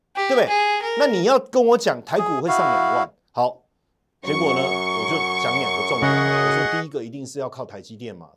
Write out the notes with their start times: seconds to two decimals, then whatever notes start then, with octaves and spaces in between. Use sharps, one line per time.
0.16 G4
0.48 G#4
0.82 A#4
2.18 G#4
2.48 E4 F#4 F5
4.26 F#2 C#6
6.02 C#3 G#4 D#5 F#5